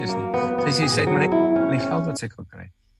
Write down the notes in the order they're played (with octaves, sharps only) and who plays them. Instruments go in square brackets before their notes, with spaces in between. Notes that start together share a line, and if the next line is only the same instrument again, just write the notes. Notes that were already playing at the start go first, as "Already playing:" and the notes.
Already playing: [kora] F#3 C#4
A#3
B3
B3
G#4
F#3
E4
C#4
C#4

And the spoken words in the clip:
is nie. Sy sê sy ja. het maar net van die geld wat sy kan kry.